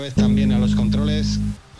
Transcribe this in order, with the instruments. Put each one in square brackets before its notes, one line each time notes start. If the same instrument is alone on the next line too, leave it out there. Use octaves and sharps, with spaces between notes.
[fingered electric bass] G#1 G#3